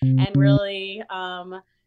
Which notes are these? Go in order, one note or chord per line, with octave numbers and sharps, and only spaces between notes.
C3
C#3